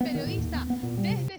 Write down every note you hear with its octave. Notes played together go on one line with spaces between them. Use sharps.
B3
D#3
A2
D#2
B3
B3
A#2
G3
C3